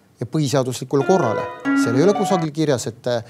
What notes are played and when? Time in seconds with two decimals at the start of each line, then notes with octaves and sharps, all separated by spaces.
1.01 F4
1.22 B4
1.38 D#5
1.65 C#4
1.83 G#3
2.03 D5
2.15 F#5
2.30 E3